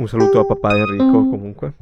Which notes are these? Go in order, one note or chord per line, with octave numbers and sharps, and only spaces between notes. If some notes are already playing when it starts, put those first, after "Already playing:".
G4
D#6
C4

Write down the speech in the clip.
Un saluto a papà Enrico comunque.